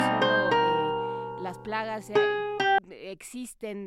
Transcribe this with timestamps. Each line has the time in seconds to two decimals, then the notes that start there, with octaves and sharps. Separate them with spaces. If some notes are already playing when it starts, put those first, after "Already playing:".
Already playing: B2 G3 C4 D#4
0.22 C5
0.51 A#4
2.15 G#4
2.60 G4